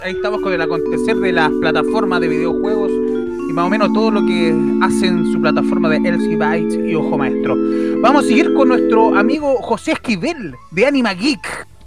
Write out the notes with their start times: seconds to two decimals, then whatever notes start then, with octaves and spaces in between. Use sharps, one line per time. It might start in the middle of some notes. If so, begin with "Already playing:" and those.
0.10 F#4
0.35 D4
0.60 A4
0.86 B3
1.11 F#4
1.36 D4
1.62 A4
1.88 B3
2.13 F#4
2.39 D4
2.64 A4
2.89 B3
3.15 F4
3.39 C#4
3.65 A3
3.90 A3
4.16 F4
4.41 C#4
4.67 A3
4.93 A3
5.18 F4
5.44 C#4
5.69 A3
5.94 A3
6.19 G#4
6.45 E4
6.71 B4
6.95 C4
7.21 G#4
7.46 E4
7.72 B4
7.97 C4
8.23 G#4
8.48 E4
8.73 B4
8.99 C4